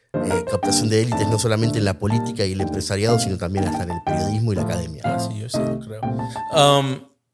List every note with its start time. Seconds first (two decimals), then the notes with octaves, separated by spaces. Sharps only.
0.14 G2 F3 A#3 D#4 C5
0.31 A#4
0.47 C5
0.63 G2 D3 G3 A#3 G5
1.12 F2 D#3 A3 D4 A5
1.61 D2 D3 A3 D4
2.10 A#2 G3 A#3 D#4 A5
2.59 D#2 D#3 A3 D4 G5
3.08 C2 A#2 A3 C4 D#4 F5
3.57 G2 D#3 A#3 D#4 G5
3.68 A5
3.74 G5
3.90 A5
4.07 D#2 D#3 A#3 D#4 G5
4.56 A2 F3 A3
5.04 A2 F3 C4 F5
5.54 C2 C3 D#3 A3 D#5
6.03 C2 A#2 A3 C4 G5
6.19 A5
6.36 A5
6.52 C2 C3 G3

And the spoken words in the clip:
eh, captación de élites no solamente en la política y el empresariado, sino también hasta en el periodismo y la academia. Ah, sí, yo sí lo creo. Um,